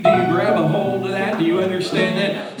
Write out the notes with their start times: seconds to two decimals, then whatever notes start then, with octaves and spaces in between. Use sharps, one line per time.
0.05 E5
0.13 B2 F#5
0.48 A3
0.84 B2
1.20 A3
1.56 A2
1.92 E3 A3